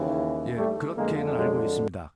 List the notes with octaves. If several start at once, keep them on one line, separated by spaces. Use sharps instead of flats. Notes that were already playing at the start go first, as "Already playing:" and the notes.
Already playing: D#2 C#3 E3
G3 A3
F2 D3 G#3 A#3
F#3 G#3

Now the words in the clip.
예, 그렇게는 알고 있습니다.